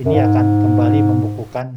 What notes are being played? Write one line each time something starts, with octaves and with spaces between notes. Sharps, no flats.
F#2
G#2